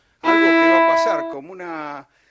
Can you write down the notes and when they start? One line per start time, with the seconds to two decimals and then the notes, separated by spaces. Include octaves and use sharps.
0.24 E4